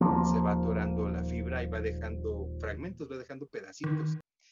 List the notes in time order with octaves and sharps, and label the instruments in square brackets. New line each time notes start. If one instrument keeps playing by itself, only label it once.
[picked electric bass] D#1 F3 A#3
[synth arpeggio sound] D#3